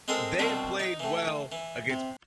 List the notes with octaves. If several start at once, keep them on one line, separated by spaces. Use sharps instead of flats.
G#3 C4 A4 A#4 D#5
C2 B2 C4 D4
D#4
A2 E3
E3
C3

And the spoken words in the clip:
they've played well against